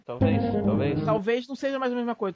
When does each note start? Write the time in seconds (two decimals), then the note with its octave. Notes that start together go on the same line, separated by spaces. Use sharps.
0.21 G#2 C4
0.32 A#3
0.43 A#3
0.53 G#3
0.64 G#2 G3
0.74 D#3
0.85 D3
0.96 D#3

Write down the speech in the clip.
Talvez, talvez. Talvez não seja mais a mesma coisa.